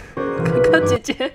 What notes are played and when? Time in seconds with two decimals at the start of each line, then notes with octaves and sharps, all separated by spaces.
0.17 C#4 F#4 G#4 A#4 C5 D5
0.36 C2 A#2 E3 F#3
0.52 B4
0.66 F#3 G#3 D#4 E4 B4
0.80 G2 G3 D6 G#6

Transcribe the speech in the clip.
哥哥姐姐